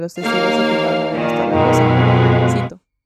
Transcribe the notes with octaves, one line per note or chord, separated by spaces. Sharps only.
D#2 A#3 F5
A#2 D#3
F#2 B2 D#3 G#3
F2